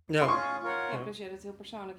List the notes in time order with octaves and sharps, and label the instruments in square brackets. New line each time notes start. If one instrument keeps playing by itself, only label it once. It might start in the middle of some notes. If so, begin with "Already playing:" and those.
[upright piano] C6
[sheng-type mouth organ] C#4 F4 G#4 [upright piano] C#6
[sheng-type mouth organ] F4 A#4 C#5 F#5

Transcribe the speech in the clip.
Ja. Ja, plus je doet het heel persoonlijk.